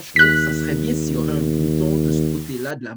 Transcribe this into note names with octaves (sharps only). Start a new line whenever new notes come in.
D#2 F#6 B6